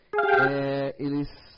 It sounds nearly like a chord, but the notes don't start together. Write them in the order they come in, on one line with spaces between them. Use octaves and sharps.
G#4 F5 G4 G5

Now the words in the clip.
é, eles,